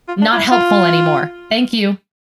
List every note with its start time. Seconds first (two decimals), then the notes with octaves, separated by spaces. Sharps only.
0.08 F4
0.22 D4
0.33 F4
0.38 E4
0.52 F4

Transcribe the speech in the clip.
Not helpful anymore. Thank you.